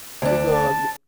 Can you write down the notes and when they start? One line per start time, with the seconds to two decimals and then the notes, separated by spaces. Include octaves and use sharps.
0.22 D2 D4
0.54 A5